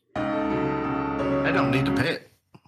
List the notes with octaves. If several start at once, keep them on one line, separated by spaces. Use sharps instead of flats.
C#2 D#4 D#5
A4
C#3 F#3 A4
C#2 A4
C#3 F#3 C#4 C#5
C#2
C#3 F#3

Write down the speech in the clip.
I don't need to pay it.